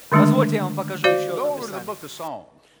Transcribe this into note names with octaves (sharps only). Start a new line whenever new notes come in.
D3 D#3 G#3 A3 D4
F#4 C5 D5 F5